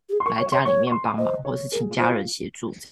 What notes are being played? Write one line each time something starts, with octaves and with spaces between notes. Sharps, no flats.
G4
G#4
C6
A#4 C#6
C#5 C#6
C#5 C6
C#5 C#6
C#6
C6
C5 D#5
C#5
G#4 A#4
F4 C5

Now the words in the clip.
来家里面帮忙，或者是请家人协助